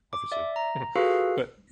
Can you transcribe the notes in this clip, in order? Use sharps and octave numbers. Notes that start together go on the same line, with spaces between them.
D6
D5 E5
A#5
F4 F#4 G#4 A4 B4 F5